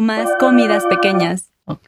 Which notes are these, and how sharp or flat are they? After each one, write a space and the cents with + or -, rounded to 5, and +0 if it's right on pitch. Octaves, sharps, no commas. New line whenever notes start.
F4 +0 D5 +0 G5 -40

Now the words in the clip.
más comidas pequeñas.